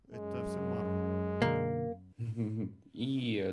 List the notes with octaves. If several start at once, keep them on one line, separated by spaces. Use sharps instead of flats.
F#2 G#3
B2 D3 A#3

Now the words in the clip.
это все Марвел. И